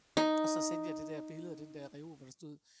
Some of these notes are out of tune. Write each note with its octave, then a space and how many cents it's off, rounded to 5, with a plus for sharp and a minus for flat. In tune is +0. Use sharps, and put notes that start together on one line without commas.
D#4 +0